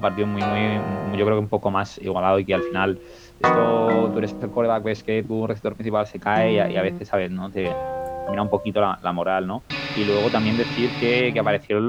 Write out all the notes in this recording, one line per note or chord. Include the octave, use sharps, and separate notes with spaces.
F4 D#5
D#2 A2 F#5 D6
F4 B4
D#3 F3 B3 D4 D#4 F#4
G3 D#4 C#5
F3
D2 F3 C4 A#4 C5 G5
D5 C6
D3 B3 C#4 D4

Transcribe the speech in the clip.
partido muy, muy, yo creo que un poco más igualado y que al final, esto, tú eres el coreback, ves que tu receptor principal se cae y a, veces, ¿sabes? ¿no? Te mira un poquito la, moral, ¿no? Y luego también decir que, que aparecieron